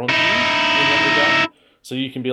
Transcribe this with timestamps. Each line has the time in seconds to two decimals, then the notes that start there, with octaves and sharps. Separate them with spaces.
0.09 D#4 E4